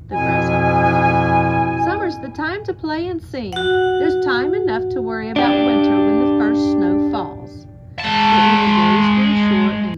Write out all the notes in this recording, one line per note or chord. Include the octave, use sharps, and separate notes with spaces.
F2 B2 F3 E4 G#5
F#4 F#5
D4 G4
G#3 A5